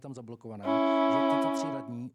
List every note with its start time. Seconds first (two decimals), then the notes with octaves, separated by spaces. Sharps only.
0.64 C#4 E4